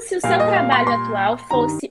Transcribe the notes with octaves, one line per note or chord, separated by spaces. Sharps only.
A#2 G3 A#3 F5
D#5
F5
C6
C6
G2 D#3 G3 A#5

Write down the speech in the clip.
se o seu trabalho atual fosse